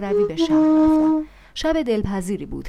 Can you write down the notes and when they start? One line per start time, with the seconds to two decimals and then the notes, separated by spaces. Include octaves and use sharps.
0.08 G#4
0.37 E4
0.47 D#4